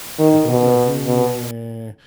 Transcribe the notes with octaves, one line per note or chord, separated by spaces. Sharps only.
D#3
B2
B2